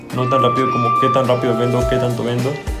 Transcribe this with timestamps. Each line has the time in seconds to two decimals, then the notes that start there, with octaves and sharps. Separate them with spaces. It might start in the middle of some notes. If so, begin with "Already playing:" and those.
0.18 D6
1.34 E5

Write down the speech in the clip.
No tan rápido como qué tan rápido vendo, qué tanto vendo,